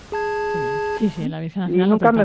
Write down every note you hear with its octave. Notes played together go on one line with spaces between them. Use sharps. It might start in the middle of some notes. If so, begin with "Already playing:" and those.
G#4 A5 G#6